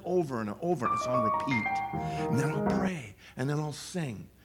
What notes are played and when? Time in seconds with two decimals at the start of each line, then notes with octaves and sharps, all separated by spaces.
0.86 D6
1.01 D#5
1.14 C#6
1.34 A#5
1.51 C7
1.66 G5
1.93 D#2
2.17 D#3
2.33 A#4
2.53 G#3
2.66 C2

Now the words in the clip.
over and over. It's on repeat. And then I'll pray and then I'll sing.